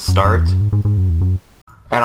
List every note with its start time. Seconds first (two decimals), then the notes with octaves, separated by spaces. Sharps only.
0.08 F#2
0.25 F#2
0.36 E2
0.48 F#2
0.61 G#2
0.73 G#2
0.85 G#2
0.97 F#2
1.10 E2
1.21 F#2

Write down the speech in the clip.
start. And